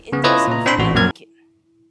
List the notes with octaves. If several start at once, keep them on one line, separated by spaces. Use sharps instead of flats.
C#3 B3
E4 F4 A4 B4 C#5 D#5
A#2 A#5
C4 D4 G5 B5 C6
A1 F#4
F#2 A#2 F3 A#3 F6 G#6